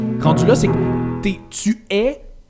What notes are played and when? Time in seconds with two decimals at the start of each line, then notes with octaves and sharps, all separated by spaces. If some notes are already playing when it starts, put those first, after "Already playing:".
Already playing: B2 A3
0.25 E1 D#2 D#3 F#3
0.67 E2 B2 G#3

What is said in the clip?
Rendu là, c'est que t'es- tu es